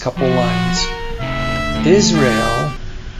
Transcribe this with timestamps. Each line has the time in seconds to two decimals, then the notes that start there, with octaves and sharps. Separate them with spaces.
0.17 F3 F#4
0.77 A#4
1.20 D2 C3 D#4 E5
1.74 A2 A3
2.15 G4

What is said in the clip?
couple lines. Israel,